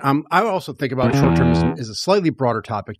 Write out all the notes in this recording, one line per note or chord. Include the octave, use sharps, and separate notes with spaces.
A#2
C#3
E2